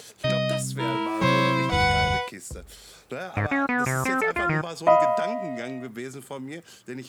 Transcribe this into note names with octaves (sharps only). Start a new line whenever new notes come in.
C3 G3 D#5
E4 A#4
C3 F#3 C5 C#5
F1 D2 G2 B4 F#5
G#2
C#4
B3
C3
C4
A4
F4
D#3
D#5 F5 B5